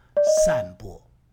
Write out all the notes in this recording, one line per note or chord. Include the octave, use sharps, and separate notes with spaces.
D5
D#5
D#5